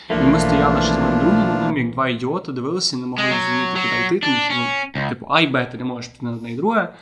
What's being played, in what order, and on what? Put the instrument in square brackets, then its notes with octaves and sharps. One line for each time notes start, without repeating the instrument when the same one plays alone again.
[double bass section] B1 E3 [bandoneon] F3 D4 F4 [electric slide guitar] A3 A#3
[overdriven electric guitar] G#3
F#3
F#3
D4
C#4
C#2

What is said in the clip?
І ми стояли ще з моїм другом одним, як два ідіоти, дивилися і не могли зрозуміти, куди йти, тому що ну. Типу, А і Б, ти не можеш піти на одне і друге.